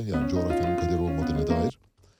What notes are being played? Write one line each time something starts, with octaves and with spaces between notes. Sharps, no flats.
B3
C#4
D#4
F4
F4
F4
C#4
B3
G#3
A#3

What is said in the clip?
Yani coğrafyanın kaderi olmadığına dair.